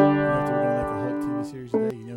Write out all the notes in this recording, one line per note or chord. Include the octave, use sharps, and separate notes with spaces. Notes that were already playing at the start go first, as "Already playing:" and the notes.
Already playing: D3 G3 D4 G4
A3